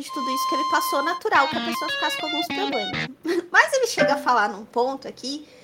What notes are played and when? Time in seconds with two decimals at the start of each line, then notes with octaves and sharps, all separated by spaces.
0.12 C6
1.35 D#4
1.53 A#3
1.74 C6
1.89 C#5
2.20 F5
2.51 C#4
2.73 F#5
2.94 D#2
3.98 C4 D5 G6 C7